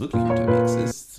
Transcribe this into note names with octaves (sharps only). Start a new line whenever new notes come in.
A#2
C#5
A#2 B4